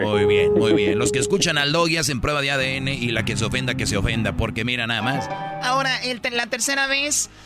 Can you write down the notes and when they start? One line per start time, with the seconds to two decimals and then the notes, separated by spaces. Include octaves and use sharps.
0.13 C2 G2 G#4
2.60 F#1 D#3
3.15 C2 G2 C3
3.61 C2 C4
3.85 B1 E2 C#4
4.12 C#2 B3
5.00 G3 C#4 G5
5.14 D#3 C#5 A5
5.30 G3 D5 G5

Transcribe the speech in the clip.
Muy bien, muy bien. Los que escuchan al Doggy hacen prueba de ADN y la que se ofenda, que se ofenda, porque mira nada más. Ahora, el, la tercera vez,